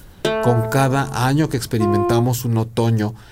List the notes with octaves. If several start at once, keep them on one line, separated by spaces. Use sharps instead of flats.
A3
F4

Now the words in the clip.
con cada año que experimentamos un otoño